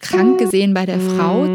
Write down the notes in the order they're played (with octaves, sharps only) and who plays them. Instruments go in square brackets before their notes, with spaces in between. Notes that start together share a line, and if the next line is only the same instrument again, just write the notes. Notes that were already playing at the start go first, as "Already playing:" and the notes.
[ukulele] F#4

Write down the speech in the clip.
krank gesehen bei der Frau Mhm.